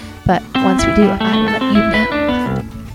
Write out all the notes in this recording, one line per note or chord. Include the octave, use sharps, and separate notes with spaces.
C4
E4
G3
A3
A3
A4
C4
E4
B4
D4
B3
C2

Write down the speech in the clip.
but once we do, I will let you know.